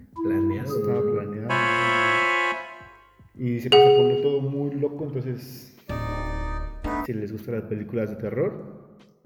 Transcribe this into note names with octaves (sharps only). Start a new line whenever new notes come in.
E4
G#4
F4 C5 C#5 E5 G#5 B5
G#4 F#5
D1 D#4 D5
A3 B3 D4 D#4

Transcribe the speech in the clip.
planeado. Estaba ¿no?". planeado, ¿no? Y, y se empieza a poner todo muy loco, entonces, si les gustan las películas de terror,